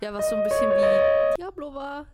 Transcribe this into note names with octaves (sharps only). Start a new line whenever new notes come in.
D#5
C#5
C#5
D#5